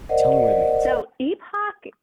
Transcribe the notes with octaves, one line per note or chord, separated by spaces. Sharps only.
A#4 C5 D5 D#5 F#5